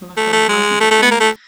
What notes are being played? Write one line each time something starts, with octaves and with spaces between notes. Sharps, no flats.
A3
A3
G#3
A3
A3
B3
A#3
A3